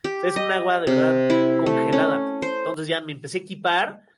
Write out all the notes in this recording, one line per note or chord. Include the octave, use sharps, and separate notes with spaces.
G4
D#5
C3
E4
A3
C#4
C5